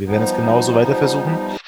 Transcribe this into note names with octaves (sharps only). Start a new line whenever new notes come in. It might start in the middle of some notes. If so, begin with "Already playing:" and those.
F3 G3 B3 D#4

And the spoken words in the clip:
Wir werden es genauso weiter versuchen.